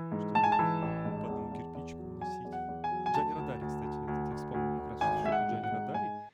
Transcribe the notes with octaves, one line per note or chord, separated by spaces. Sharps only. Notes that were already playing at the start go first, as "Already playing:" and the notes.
Already playing: E3
G#2
G#2 A5
G#5
A5
E3
A1
G#2
E2
E2
E2
F#3
F#3 G#5
E2
F#5
E2
G#5
F#3
G#5
D2 A5
D2
D2
D2
D2
D2
D2
D2
G#1 G#5
G#2 E5
F#5
G#1
F#5
G#2
G#2 G#5